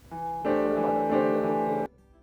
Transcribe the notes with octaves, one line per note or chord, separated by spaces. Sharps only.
E3
A3 D4 G4 C5
E3
A3 D4 G4 C5
E3